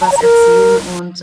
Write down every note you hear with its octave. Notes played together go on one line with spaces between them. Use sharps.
A5
A#5
C#5
A#5
A#4